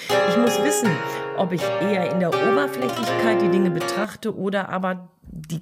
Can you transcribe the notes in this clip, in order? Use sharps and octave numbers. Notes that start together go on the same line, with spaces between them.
E3 G3 C4 G#4
G#4
C#3 E3 C4 A#4
A#2 G3 A#3 C#4
C#3 G3 C#4 G4
G4
F4
E4
A#2 F3 G#3 C4 F4
F3 A#3 C#4